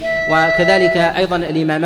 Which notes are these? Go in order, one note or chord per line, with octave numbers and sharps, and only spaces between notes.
E5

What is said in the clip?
وكذلك أيضا الإمام